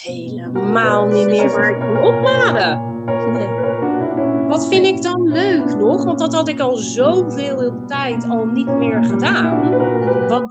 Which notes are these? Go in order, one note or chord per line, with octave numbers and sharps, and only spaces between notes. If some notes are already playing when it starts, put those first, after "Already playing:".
B2
B2
B2
F#4 A#4
B2
B2 B4 D5
B2
B4 D5
B2
B2 A#4 C#5
B2 A#4 C#5
B2 A#4 C#5
A#2 A#4 C#5
A#2
A#4 C#5
A#2
A#2
A#2
A#2
A#2 A#4 C#5
A#2
A#4 C#5
A#2
B4
A#2 A#4 C#5
A#2 D4 F#4
A#2 E4
D4
A#2 C#4 E4
A#2
A#2
A#2
A#2
A#2
A#2 C#4 E4
A#2
B3 D4
A#2
A#2 A#3 C#4
A#2
A#2
A#2
A#2
A#2
A#2 G3 B3
A#2
A#2
B2
B2
B2
B2 A#3
B2
A#3
B2
A#2 A#3 C#4
A#2 A#3
A#3
A#2 G3
A#2 A#3
A#2 E4
D4 F#4
A#2
B4
A#2 F#4 A#4
A#2
G4 B4
A#2